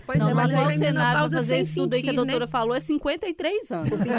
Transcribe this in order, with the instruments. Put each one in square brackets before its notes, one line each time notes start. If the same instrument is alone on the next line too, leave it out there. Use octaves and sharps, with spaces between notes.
[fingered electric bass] D#3 E3 D4